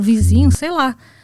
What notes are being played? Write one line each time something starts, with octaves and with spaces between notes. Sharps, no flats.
F2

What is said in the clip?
vizinho, sei lá.